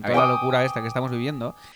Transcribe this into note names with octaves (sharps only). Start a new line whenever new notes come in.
G5 G#5 D6 D#6